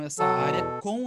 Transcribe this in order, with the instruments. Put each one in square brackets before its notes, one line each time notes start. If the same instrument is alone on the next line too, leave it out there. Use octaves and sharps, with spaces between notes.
[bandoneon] F#3 A4
B2
E2